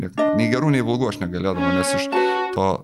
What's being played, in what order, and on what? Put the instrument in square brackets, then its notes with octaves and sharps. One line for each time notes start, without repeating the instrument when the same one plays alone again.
[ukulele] D4 D#5
[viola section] C#4
[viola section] F#4 [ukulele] B4 A5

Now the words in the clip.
nei gerų, nei blogų aš negalėdavau, nes iš to,